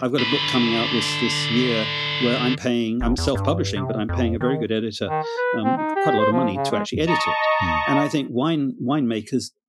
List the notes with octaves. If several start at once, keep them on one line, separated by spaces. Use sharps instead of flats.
D3 B4
F#1
E2
G2
C3
F2
D#3
D#3
A#4
B4
C4
D#4
G4
C5
F3
C#3
G#3
D#5 A5 A#5 C#6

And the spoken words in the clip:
I've got a book coming out this this year where I'm paying, I'm self publishing, but I'm paying a very good editor um, quite a lot of money to actually hmm. edit it. Mm. And I think wine winemakers